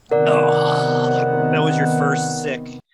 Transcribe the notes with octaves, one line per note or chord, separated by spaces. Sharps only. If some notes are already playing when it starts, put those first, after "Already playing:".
C3 D#3 B3 A#4 D5 F#5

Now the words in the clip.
Oh, horrible. that was your first sick.